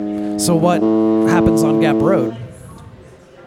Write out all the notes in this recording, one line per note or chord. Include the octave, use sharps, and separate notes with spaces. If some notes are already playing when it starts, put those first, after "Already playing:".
Already playing: G#2
G#2
A2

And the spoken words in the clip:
So, what happens on Gap Road?